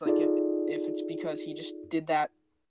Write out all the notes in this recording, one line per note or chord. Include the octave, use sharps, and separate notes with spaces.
D#4 F4 G#4 A4 D5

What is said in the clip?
like if if it's because he just did that